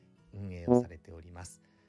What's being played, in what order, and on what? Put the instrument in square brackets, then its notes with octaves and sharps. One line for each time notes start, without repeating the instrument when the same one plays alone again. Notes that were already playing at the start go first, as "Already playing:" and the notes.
[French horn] B2